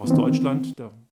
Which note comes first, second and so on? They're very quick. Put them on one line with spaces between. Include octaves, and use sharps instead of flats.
B3 E3 C4 D#3